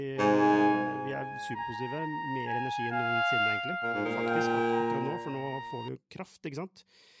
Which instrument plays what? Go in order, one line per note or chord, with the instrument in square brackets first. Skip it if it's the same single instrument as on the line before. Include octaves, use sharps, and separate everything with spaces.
[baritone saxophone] G#2 [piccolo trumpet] G#5
[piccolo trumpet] G#5
A#5
A#5
G#5
F5
[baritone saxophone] A#2 [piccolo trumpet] F5
[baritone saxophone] G#2
A#2
[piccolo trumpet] G5
A#5